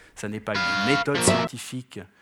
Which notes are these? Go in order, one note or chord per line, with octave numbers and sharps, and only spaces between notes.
B4 F5
F3 A#3
E5